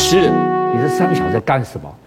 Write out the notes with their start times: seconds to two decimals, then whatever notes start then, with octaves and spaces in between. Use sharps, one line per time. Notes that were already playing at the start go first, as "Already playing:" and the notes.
Already playing: C#2 C#3 D#4 F#4
0.25 D#3 F#3 B3 E4 G#4
0.99 D#3 F#3 B3 D4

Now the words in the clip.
是，你这三个小时在干什么？